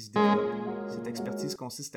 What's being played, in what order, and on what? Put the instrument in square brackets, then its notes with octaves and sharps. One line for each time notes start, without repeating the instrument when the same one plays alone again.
[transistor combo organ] G#3 [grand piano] A#3 C#4 A#4 C#5
[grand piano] A#2
G#3 F#4 A#4 C#5
A#2
G#3 F#4 A#4 C#5
F#3